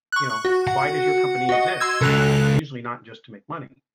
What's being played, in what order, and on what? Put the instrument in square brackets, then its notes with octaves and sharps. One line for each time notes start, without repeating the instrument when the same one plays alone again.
[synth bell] C#6 F#6
F#4
[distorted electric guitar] F#5
[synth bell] F#4 D#5
C6 E6 G#6
[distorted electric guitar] C#2 C#3 [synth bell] A4 F#6 F7